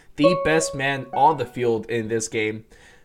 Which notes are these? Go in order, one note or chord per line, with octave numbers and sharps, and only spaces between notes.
C#5
F#5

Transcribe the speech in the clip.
the best man on the field in this game